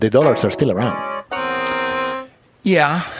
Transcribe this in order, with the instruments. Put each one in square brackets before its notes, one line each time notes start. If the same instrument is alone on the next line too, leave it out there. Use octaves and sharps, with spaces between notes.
[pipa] B2 E3 F#3
[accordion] G#3 C#4 D5
[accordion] E2 A#4 D#6 [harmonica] C4 [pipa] C#5 F#5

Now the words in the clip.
the dollars are still around. yeah,